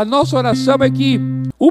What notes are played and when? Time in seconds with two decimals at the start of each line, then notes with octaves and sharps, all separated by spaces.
0.22 C3
0.52 C4
0.83 C3
1.12 C4